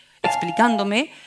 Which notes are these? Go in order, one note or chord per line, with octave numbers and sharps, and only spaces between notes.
F5 G#5 A5